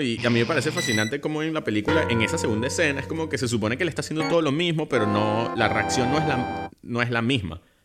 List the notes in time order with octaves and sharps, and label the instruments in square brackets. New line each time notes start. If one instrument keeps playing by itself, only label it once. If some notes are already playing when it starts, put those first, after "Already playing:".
[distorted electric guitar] B2 G#3
[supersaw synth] B6
[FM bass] F#2 [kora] F3 C#4 [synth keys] A#4 B4
[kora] D#3 [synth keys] C#4 C#7
[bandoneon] E3 C4 F4
E2 G2 G5